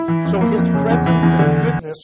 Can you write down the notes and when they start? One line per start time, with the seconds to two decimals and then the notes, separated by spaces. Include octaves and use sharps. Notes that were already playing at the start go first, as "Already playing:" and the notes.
Already playing: E4
0.08 E3
0.25 F2
0.41 A#3
0.58 F2
0.74 C#3
0.90 E2
1.06 E3
1.23 E2
1.39 D3